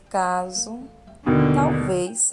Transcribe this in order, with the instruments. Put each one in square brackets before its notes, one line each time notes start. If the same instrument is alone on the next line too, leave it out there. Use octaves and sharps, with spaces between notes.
[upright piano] D#2 B2 [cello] D3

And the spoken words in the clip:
caso, talvez